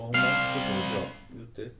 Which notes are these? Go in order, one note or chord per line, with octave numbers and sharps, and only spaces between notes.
G3 C4 F5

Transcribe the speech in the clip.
あほんま？ちょっと、はい。じゃあ言って。